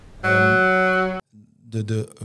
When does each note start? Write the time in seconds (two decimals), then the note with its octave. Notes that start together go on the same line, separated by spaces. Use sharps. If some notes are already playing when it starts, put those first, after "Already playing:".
0.24 F#3